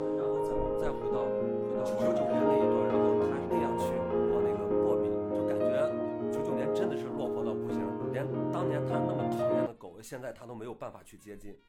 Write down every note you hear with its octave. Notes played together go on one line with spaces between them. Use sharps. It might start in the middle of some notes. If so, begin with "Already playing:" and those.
Already playing: D#3 C4 D#4 G#4 A#4
D#3 G#4
A#4
C4 D#4 A#4
G#4
A#2 A#4
G#4
G#3 C4
C5
A#2
G#3 C4
A#2 D#5
F5
A#3 D#4 D#5
G#4
A#4
A#2 C5
A#3 D#4 G#4
F2 F4
F3 A#3 A#4
C5
A#4
F2 C5
A#4
F3 A#3 G#4
G#4
G#2 G#4
G#4
F3 C4 D#4 G#4
G#2 C5
F3 C4 D#4 C5
A#2 D#5
F4
A#3 D#4
F4
A#2 G#4
A#4
A#3 D#4 C5
G#4
A#2 F4
A#3 D#4 F4
G#4
A#2
A#3 D#4
C3
F3 A#3 D#4
C3 C5
F3 A#3 D#4 F5
A#2 F5
D#5
F3 A#3 D#4